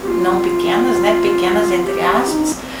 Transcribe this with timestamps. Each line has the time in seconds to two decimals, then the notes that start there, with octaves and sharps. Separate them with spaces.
0.03 G4
0.08 F4
1.84 G4
2.28 D#4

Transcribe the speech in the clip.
não pequenas, né? pequenas entre aspas,